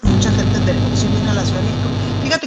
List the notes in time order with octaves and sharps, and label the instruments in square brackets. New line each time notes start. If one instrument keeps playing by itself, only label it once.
[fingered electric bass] G#1 G2 B2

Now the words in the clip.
mucha gente de por sí viene a la Ciudad de México. Fíjate